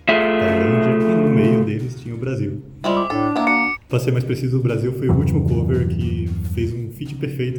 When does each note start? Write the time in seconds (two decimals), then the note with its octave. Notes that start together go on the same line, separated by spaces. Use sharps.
0.09 A3 F4 G#4 E5
2.84 G3 G#3 C4 E4 F4
2.97 D6
3.10 A2 D4 A4
3.36 A#3 B3 E4
3.47 F#4 C#7
5.09 E2 G2 E3 F#3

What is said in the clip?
Tailândia e no meio deles tinha o Brasil. Pra ser mais preciso, o Brasil foi o último cover que fez um feat perfeito